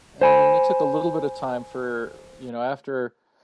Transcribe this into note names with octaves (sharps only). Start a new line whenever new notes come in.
C5 G#5 B5